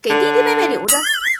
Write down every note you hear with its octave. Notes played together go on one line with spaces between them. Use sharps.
D3